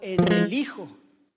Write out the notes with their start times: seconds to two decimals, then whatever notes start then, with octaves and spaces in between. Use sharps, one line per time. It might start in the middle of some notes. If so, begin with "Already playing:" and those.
0.18 F3
0.22 A3
0.26 F#3
0.30 G#3